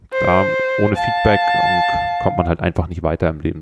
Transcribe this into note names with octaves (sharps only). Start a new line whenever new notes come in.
C5
F5 A5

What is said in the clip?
da ohne Feedback ähm, kommt man halt einfach nicht weiter im Leben.